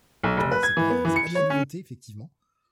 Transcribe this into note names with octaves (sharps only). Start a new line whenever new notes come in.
B1
F1
B4
G#6
E3
B3
E3
C#7
C#5
C#4